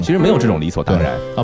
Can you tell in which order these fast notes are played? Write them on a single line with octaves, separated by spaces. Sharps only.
A3 F#3 A#3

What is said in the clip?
其实没有这种理所当然啊。